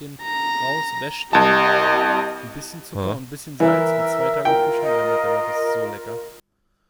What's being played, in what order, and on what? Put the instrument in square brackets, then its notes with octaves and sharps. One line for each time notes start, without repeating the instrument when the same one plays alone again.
[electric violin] A#5
[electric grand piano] C2 A5 [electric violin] G4 D#5
[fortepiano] E3 [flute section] A#4 E6 [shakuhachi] E5
[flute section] F4 A#4 [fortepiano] G5
[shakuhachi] D#5